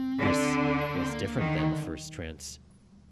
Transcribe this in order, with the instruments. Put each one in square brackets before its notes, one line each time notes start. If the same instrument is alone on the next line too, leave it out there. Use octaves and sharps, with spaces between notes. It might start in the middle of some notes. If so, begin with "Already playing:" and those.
Already playing: [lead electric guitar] C4
[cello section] D3
[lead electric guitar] D4
C4
A#3
A#3
[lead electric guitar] D3 [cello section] D#3
[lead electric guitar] D3